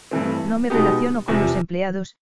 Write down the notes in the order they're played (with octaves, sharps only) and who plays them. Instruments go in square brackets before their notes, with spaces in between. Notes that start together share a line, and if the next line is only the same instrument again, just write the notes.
[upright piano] G2 E3 A3 C4
B2 G#3 B3 D#4 G4
E2 C3 F3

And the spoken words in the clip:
No me relaciono con los empleados,